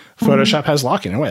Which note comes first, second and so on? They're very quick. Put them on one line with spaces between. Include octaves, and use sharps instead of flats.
A#3 A3 G3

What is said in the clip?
Photoshop has lock in in a way.